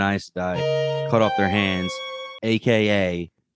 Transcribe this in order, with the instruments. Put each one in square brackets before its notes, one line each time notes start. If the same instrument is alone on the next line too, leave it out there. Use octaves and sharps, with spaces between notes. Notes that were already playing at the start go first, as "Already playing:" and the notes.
[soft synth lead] C#3 [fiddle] A#4 D#5
[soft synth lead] C5 [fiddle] G5
[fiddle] C#6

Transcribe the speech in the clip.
Aes Sedai cut off their hands, aka